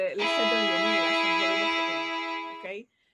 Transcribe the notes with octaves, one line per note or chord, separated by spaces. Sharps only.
E4 G#4